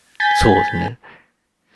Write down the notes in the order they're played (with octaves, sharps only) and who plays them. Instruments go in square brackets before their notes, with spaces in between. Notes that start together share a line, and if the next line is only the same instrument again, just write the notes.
[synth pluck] G#5 G6 A6 B6